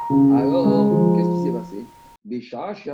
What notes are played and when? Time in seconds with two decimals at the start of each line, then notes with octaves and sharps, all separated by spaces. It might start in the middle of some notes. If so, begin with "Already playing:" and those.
Already playing: A#5
0.10 C#3
0.37 C#3
0.64 G#3
0.91 F3